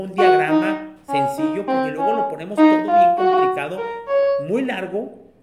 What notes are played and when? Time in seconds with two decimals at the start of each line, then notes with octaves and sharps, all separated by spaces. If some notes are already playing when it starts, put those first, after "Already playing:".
0.18 F#4
0.49 D#4
1.09 C#4
1.38 D#4
1.68 C4
1.98 C#4
2.57 D#4
2.88 F4
3.18 F#4
3.78 A#4
4.08 C#5